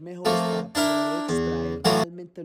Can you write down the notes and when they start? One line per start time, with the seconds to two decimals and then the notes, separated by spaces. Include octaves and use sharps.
0.25 F2 A3 A#3
0.75 D4 E4 A#4 E5
1.29 E2
1.85 F#2 A2 E3 F#3 A3 F4